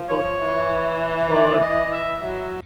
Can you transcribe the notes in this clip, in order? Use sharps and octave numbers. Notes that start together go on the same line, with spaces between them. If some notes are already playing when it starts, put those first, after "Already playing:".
Already playing: F3
C#5
E3
D5
D#5
E5
F#3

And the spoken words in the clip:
por, por